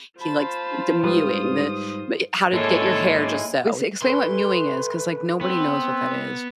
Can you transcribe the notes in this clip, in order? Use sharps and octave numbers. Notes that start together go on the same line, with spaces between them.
F4 C5 A5 B5
G#2 G3 B4 D#6
G#2 G#3 A#3 E4 A4 C#5 G#5 A5
A2 E3 B4 C6
B3 C4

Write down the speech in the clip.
He likes the mewing, the eh, how to get your hair just so. Wait, explain what mewing is, because like nobody knows what that is.